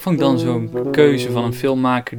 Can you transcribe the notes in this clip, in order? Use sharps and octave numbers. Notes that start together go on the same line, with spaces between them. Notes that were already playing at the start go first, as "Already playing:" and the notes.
E3
B2
C#3
B2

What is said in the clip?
vond ik dan zo'n keuze van een filmmaker